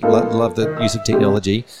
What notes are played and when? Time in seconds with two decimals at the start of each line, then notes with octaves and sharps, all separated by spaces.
0.03 A#3 B3 D#4 F4 A4
0.62 D#3
0.77 E5 E6
1.12 G#2 C3 G#3 C#4 G4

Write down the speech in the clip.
lo- love the use of technology.